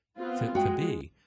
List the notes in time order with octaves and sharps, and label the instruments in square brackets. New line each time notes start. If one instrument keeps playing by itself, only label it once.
[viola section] B3 C4 F4
[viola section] G#3 [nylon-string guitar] F#4 G5